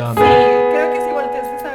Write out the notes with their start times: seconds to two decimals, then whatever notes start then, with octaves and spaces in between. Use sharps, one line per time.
0.17 B3 G#4